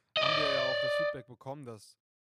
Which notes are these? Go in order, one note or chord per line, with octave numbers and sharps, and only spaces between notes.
D5 D#5